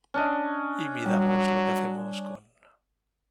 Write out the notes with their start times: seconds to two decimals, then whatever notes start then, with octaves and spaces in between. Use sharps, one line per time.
0.14 C#4 D4 D#5
1.06 F#3 G3